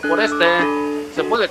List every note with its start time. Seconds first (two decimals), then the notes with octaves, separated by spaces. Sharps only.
0.03 D4 A4 F#6
0.17 E6
0.32 D6
0.45 B5
0.59 D4 A4
1.17 D4 F#4 A4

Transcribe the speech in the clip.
por este. Se puede